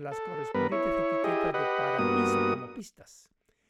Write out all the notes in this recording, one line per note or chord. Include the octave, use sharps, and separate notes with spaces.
A4
G2 B3 A#4 B4
E4 C#5
E4 G4 G#4 D#5
G4 B4 D#5 F#5
G2 A#3 B3 F#4 D#6